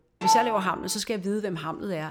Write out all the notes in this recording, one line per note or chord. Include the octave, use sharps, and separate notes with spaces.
D3 E4 A4 A#4 A5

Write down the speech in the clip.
hvis jeg laver Hamlet, så skal jeg vide, hvem Hamlet er.